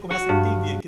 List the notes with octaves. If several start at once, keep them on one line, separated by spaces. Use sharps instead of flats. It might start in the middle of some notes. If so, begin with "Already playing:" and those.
F#4
G2